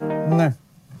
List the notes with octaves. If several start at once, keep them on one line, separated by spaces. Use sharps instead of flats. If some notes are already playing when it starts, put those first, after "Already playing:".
Already playing: D#3 G3 A#3
D#4
G4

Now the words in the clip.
Ναι.